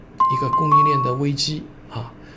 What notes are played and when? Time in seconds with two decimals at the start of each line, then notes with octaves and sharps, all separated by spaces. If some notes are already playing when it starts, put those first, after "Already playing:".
0.20 C6
0.53 C6
0.72 C#6